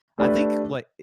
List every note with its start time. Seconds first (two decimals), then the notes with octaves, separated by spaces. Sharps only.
0.18 A3 D4 G4 B4